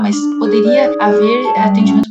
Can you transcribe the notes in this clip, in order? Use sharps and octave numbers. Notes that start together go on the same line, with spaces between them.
D4
D4
G#4
D5
D#4
G#4
C#6
A5
G3
C#4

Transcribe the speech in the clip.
mas poderia haver atendimento